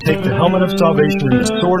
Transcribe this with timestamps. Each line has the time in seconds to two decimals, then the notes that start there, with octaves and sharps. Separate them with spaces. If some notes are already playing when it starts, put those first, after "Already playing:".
0.09 G3
0.22 F#3
0.32 G3
0.46 F#3
0.54 G3
1.32 B3
1.44 A3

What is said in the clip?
take the helmet of salvation and the sword